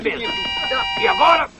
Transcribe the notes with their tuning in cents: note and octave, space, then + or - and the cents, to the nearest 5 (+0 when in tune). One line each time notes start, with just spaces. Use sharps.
G5 +0 A#5 +35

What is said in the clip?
mesa. E agora,